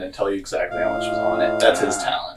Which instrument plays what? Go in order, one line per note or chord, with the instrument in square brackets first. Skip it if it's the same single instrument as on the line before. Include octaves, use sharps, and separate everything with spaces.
[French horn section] A2 F4 D#5 [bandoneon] F5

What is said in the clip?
then tell you exactly how much was on it. That's his Ah. talent.